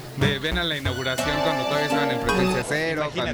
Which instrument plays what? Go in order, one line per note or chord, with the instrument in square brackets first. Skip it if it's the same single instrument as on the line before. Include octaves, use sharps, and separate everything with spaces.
[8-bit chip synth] G#2 C3 G3
B1
[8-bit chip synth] F#2 [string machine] F#6
[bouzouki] C4 C#4 E5 [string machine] D5 A5
[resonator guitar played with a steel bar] A#3 C#4 [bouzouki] A5
[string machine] F#3 A5 D#6 [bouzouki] G#4 [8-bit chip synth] B5 C#6 G6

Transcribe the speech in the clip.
de ven a la inauguración cuando todavía estaban en frecuencia cero, Imagínate.